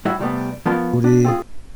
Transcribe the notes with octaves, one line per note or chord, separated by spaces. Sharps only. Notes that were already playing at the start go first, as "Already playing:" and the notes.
G3 E4 F#4 C#5 E5
C3 G3 A3 B3
F3 B3 A#4 C#5 A5 C6
D4
C4 F4 G#4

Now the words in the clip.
우리